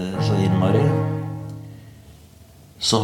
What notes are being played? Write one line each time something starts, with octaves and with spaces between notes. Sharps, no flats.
A2 D#3 C#4